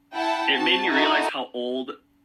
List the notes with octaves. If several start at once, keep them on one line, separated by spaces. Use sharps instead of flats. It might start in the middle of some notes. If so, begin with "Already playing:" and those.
E4 F#5 G5 A5
C4 F#4 A5
D#4 E4 F#4 A4